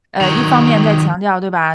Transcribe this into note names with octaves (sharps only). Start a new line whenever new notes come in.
D#3 F#3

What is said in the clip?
呃，一方面在强调，对吧？